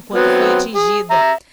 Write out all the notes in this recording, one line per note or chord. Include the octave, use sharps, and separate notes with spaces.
F#3 B3 C4
G#4
E5 A#5